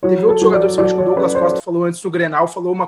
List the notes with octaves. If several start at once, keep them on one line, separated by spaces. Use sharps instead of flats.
F#3 C#5
A4
F#3
D5
F#3 D5
C#5
C#4 B4
C5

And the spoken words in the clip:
Teve outros jogadores, também acho que o Douglas Costa falou antes no Grenal, falou uma